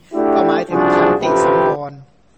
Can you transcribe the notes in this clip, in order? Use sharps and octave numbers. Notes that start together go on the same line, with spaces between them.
A3 D4 E4 F#4 G4
C2 C#3 F3 D4 F#4 G#4
A1 D2 C3 F3 G4 B4